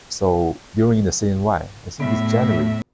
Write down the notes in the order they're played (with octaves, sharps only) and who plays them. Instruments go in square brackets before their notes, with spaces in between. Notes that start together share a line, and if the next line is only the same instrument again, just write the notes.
[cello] A2 E5 [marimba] B3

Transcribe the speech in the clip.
So during the CNY, I think it's January,